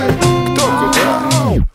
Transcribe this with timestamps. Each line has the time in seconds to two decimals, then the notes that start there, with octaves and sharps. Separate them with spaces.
0.18 F4
0.66 B4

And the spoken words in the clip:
Кто куда?